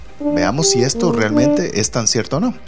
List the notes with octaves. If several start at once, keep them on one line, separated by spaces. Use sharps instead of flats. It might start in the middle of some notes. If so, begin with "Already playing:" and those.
D4
G4
A#3
D4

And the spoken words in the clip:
Veamos si esto realmente es tan cierto o no.